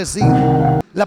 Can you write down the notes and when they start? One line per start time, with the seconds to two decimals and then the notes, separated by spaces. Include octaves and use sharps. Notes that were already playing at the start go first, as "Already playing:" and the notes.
0.21 C2 C3 D#3 F#5
0.53 F#5
0.60 F5